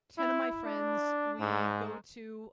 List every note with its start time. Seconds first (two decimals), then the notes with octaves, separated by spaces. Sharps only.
0.18 E4
0.65 D4
1.40 G#2